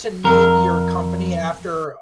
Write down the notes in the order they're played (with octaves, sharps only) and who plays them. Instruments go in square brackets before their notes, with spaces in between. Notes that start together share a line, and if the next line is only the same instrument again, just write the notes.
[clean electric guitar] F2 A#4